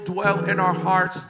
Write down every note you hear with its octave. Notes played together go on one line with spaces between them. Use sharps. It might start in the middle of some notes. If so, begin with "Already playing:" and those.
D3 D#3 F3 B3 F#4 G#4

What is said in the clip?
dwell in our hearts